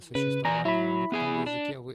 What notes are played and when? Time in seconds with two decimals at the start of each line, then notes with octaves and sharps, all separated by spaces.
0.15 C#3 B4
0.45 E3 D5 G#5 A#5
0.65 F#3 E4 B5
1.12 B3 G#4 G#5
1.46 D4